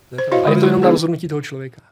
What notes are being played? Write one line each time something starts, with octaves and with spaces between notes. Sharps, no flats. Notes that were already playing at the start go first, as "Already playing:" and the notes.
C5
E4 F#4 C5 C#5 D#5 F5
D3 G#3
G#3 E4 F4
B3 D#4 G#4 C5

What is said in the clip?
To je pravda. A je to jenom na rozhodnutí toho člověka.